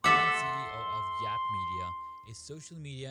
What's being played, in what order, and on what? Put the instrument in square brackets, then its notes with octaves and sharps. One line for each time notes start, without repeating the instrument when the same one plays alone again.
[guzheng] A4 E5 F#5 [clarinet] C6 [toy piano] D6